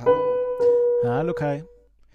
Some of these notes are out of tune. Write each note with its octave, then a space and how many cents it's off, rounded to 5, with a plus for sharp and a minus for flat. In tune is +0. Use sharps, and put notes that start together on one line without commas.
B4 +10
B4 -40